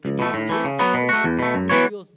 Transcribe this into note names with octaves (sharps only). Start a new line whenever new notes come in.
C#2
B2 A3
A2
E3 A3
C#3
F#3 B3
B2
A3 F#4
E2
B2 A3
F#2
E3 B3 F#4 C#5